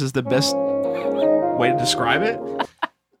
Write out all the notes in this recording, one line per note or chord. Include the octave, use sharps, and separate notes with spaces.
G#2 C#4
F3 A#3
G#2
F3 A#3
G#2 C#4
D#3 G#3 D#4
G#2 F4
D#3 G#3 F4
D#2 F4
C#3 A#3
D#2
C#3 A#3